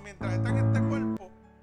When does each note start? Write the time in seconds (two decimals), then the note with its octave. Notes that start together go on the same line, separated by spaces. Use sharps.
0.21 A1
0.49 A1
0.76 A2